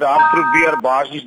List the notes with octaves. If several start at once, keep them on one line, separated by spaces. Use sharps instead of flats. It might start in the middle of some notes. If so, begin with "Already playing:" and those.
A#5 D#6 G6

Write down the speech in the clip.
daar probeer basies